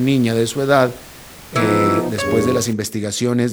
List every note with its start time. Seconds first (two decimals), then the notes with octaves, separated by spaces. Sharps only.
1.56 E3 F3 B3 D#4
2.18 E2 G2 C#5